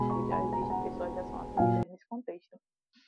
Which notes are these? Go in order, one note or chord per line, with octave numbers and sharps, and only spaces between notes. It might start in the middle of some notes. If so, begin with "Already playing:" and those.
Already playing: B2 G#3 G#5 B5
A#5 C#6
G#5 B5
A#5
G#5
F#5 A#5
A#2 F#3 F5 G#5